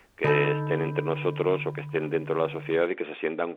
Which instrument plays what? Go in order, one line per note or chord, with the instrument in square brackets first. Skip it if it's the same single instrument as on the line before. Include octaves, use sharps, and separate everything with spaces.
[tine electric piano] D3 B5 G6 [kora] D#4 A4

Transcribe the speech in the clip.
que estén entre nosotros o que estén dentro de la sociedad y que se sientan